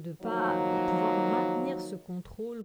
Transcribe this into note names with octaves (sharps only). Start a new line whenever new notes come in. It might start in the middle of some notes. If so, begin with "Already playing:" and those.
D#3 F3 F#3 A#3 D#4